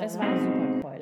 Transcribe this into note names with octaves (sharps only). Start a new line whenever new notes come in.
B2 G#3 C4 D#4